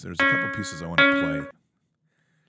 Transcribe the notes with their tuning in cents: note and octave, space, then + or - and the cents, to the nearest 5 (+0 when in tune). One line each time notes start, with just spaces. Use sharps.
C#4 -20
C#4 +10